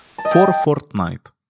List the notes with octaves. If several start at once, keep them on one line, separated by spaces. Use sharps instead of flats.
A5
D#5
G5